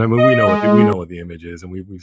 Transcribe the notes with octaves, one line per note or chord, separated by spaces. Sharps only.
D#5
G#3